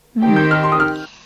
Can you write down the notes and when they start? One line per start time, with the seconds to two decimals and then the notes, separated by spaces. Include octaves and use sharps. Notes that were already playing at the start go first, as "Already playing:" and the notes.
0.22 D#3 C4 G4 G5
0.36 G6
0.51 F6
0.63 C6
0.72 D#6
0.80 F6